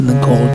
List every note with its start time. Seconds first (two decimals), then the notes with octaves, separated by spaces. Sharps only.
0.08 C#3